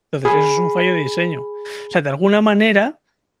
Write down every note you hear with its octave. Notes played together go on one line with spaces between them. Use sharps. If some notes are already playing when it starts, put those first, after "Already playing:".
G#4 B5